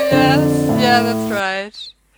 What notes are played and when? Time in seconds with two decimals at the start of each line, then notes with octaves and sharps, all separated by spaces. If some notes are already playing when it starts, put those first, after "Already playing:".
Already playing: D5
0.11 F2 D3
0.69 A2